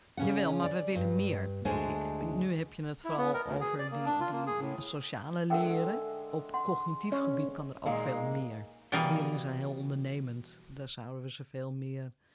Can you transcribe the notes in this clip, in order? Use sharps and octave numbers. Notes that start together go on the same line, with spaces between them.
C#3 C#4 F#5
D5
G2
D2 G#3 D4 C5 G#5
E4
B3
A#4
D2
G#4
D5
A#3
D4
F4
A#3
G#4
A2
D3 G#3 A#4 E5 F#5 G5
F#5 C6
C#4
A#2 D#3 G#3 A#3
B2 E3 G3 A#4 D#5 F5